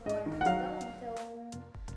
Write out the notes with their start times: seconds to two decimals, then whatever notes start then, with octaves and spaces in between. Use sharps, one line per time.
0.06 G#2 D#5
0.26 D#3
0.41 F#5
0.46 F#3 F5